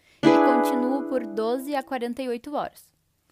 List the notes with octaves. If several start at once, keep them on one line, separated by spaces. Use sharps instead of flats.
D4 E4 G#4 B4